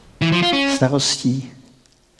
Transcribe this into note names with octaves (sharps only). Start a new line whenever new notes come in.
E3
F3
F4
C#4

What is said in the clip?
starostí